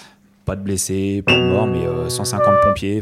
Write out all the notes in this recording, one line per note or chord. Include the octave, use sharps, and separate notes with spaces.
B2 E7 F7
D5